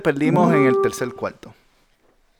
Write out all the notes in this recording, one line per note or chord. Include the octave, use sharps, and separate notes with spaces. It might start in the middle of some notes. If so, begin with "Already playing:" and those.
C4
D3
G#3
A#3
G4